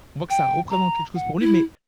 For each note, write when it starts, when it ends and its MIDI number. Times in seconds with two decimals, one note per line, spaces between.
0.30 0.61 79
0.70 1.03 82
1.15 1.31 78
1.40 1.62 64